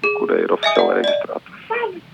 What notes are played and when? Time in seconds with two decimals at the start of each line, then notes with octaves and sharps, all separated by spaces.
0.04 G#4
0.63 D#5 E5 G#5 D#6
0.75 D5 F#5
1.04 D5 D#5